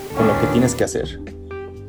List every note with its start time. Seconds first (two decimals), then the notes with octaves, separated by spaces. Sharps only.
0.15 A#2 D3 D#3 G#3 C#4 D4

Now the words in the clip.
con lo que tienes que hacer.